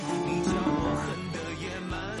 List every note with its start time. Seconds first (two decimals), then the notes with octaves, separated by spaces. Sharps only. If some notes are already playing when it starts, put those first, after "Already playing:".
Already playing: D3 G#5
0.09 F3
0.28 F3
0.47 F#3
0.66 D3
0.85 D2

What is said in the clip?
你教我恨的野蛮，